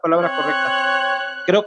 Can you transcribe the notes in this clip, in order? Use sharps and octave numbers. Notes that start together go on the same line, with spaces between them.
C4 C#5 F#6